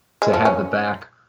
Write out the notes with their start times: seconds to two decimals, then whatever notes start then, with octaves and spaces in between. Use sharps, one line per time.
0.22 G#3
0.34 F3
0.45 C#4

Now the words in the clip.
to have the back